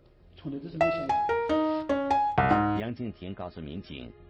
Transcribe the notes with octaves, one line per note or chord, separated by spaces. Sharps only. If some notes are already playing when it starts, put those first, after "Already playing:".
E5
G#5
A#4
D#4
C#4
G#5
C2
G#2